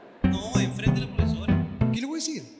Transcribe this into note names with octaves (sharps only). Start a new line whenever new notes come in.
F#2 F#3 C4
B2 G3 C4
C3 D#3 G3 B3
E2 D#3 A3
F#2 E3 G3 B3
B2 A3